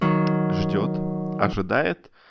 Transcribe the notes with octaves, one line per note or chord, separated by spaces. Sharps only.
D#3 F#3